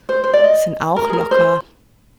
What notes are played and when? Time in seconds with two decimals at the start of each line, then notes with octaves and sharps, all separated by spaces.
0.09 C5
0.24 C5
0.33 D5
0.44 D#5
0.96 A#4
1.10 G#4
1.13 A#4
1.31 C5